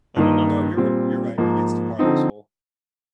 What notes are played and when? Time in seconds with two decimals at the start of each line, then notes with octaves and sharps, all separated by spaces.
0.16 G2 D#3 A#3 D#4
0.77 A#2 G3 C4
1.38 G#2 F3 A#3
1.99 D3 F3 C4 D#4